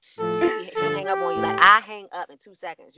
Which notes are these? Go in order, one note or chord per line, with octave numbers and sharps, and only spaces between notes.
A2 F3 A4
G2 D3 F3 A4
G4
A2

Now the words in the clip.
She be, she'll hang up on you. Like I hang up in two seconds.